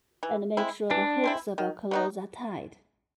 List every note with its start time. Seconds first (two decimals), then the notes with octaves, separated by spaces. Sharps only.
0.23 E3
0.57 G#3 C4 E4
0.90 E3 D4
1.24 G#3 C4 E4
1.58 D#3
1.91 F#3 B3 D#4